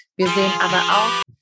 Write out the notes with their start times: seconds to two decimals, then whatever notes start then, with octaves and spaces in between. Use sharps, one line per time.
0.22 B4
0.26 G3 F4 G#4
0.43 F3
0.70 D#3
0.75 F3
0.90 G4 B4